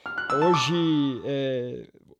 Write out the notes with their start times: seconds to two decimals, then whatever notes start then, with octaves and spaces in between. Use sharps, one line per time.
0.06 F6
0.18 F#6
0.30 E6
0.42 A5
0.54 D6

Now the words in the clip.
Hoje, é,